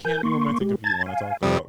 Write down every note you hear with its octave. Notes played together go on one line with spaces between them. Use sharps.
A#4 G#5 G6
A#3 C6 C#6
G#3 G4
A5 G#6 A6
F5 G#5
F2 C3 G3 D#6